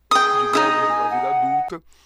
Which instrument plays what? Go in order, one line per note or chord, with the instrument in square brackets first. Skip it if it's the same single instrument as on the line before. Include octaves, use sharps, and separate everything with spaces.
[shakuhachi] G#4 [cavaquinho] G5 D#6
[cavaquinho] D#4 E4 D#6
[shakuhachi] G#5
F#5